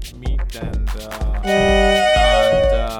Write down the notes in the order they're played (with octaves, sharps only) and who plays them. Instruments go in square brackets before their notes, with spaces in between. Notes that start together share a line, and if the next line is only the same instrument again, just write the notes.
[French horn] G3 [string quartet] D#5 F#5
[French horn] C#5